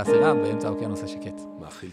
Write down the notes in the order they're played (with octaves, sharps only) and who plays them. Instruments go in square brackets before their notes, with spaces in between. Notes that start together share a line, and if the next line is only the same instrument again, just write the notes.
[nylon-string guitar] G#3 D4 A#4 D#5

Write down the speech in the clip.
הסירה באמצע האוקיינוס השקט, מאכיל